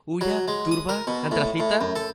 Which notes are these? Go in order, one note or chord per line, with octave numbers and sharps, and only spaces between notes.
F#3
G#3
D#6
A#4
B2
A2
A2
F#2
A4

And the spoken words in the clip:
¿Huya? ¿Turba? ¿Antracita?